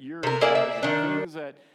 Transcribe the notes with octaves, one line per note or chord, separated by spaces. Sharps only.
C3 A#4
A#3 E4 G#4 D5
E5
D#3 D4